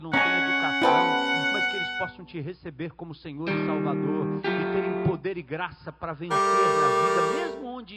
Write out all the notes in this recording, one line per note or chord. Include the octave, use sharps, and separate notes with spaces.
D3 G#3 C#4 C#5 F#5 G#5 A#5
G3 B3 E4 A4 C5 G5
D#3 G3
F#3 A3 F4 G4
G3 A3 A#4 D6